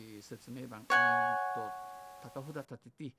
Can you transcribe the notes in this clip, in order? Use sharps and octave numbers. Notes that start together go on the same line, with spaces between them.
C#5 F#5 G#5